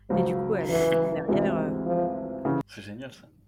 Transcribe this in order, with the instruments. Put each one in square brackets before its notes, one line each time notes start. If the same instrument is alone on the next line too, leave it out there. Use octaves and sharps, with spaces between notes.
[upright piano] C#2 C#3 F#3 [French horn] F3
[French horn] E3
[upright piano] D2 C3 E3 G#3
[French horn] F3
[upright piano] C#3 E3